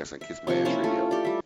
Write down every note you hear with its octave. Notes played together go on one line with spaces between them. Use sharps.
E5
C3 F3 C#6
A#3 C#4 E4 F4
A3
G4 D5
G3 E5